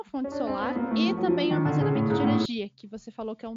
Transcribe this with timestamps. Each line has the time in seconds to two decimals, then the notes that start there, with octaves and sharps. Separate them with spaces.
0.24 C#4
0.32 D4
0.47 C4
0.61 B3
0.76 A#3
0.91 A3
1.06 F3
1.17 F#3
1.28 F3
1.51 D#3
1.65 D3
1.80 C#3
1.95 A2
2.10 G#2
2.24 A2